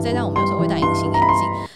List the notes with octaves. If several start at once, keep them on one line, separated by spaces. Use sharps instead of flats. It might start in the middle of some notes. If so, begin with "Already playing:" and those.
Already playing: G2 E3 G3
G2
G3 C6
E3
G2 C6
G2
A#5
B5
G3 C6